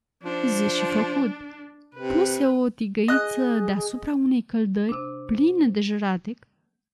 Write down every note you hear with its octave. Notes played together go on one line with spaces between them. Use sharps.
F3 D4
C3 B4
G#4 D#5 F#6
C3 D4